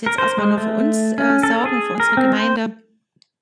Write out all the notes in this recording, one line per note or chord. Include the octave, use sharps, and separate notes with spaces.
A#4
C5
G#3
A3
C#4
A4
G#4
A#4
C4
C5